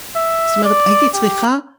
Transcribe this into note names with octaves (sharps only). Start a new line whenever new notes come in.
E5
D5
G4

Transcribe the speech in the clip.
זאת אומרת, הייתי צריכה